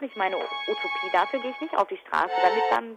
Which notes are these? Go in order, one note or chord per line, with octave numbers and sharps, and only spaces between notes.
G#5 C#6
A4 C5 F#5 A5 A#5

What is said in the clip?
nicht meine Utopie. Dafür gehe ich nicht auf die Straße, damit dann